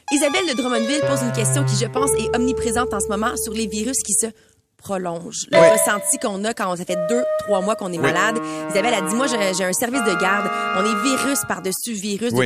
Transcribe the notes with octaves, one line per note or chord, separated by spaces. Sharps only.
G#5
D6
C#5
C3
D2 A4
D5 E5 B5
D#5
D#3
G#3 A#3 F5 D#6 F6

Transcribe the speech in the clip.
Isabelle de Drummondville pose une question qui, je pense, est omniprésente en ce moment sur les virus qui se prolongent. Le Oui. ressenti qu'on a quand ça fait deux, trois mois qu'on est Oui. malade. Isabelle a dit, moi, j'ai un service de garde. On est virus par-dessus virus Oui.